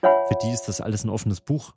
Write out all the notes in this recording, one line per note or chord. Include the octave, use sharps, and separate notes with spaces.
F4 C#5 E5 F#5 G#5 B5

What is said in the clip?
für die ist das alles ein offenes Buch.